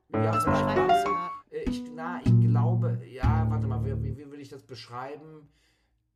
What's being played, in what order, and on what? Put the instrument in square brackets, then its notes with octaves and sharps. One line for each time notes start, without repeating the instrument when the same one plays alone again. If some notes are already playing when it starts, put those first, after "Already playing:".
[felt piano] A2
E6
G1
F#4
F5
C#6
[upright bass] B3
A#2 F#3
D2 A2